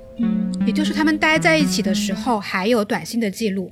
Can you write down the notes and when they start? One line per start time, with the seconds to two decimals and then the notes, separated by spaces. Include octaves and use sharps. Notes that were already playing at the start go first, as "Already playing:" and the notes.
0.23 F#3
0.61 G3
0.86 G#3
1.36 E3
1.60 F#3
1.85 G#3
2.11 A3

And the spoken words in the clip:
嗯，也就是他们待在一起的时候还有短信的记录。